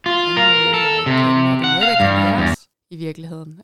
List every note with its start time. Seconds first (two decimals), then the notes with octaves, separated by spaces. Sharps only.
0.06 F4
0.37 A#4
0.74 A4
1.06 C3
1.64 F#5
1.83 F5
2.00 G2
2.38 E2